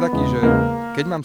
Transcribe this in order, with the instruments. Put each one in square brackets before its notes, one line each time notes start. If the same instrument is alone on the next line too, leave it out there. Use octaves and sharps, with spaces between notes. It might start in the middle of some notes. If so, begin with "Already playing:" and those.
Already playing: [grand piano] B3
E2 C#3 G#3
E2 C#3 G#3 A#3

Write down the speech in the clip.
taký, že keď mám